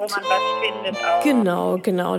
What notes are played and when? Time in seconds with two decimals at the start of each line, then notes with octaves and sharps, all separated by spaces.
0.22 A2 C5
0.93 A#2 D5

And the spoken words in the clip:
Wo man was findet auch. Genau, genau.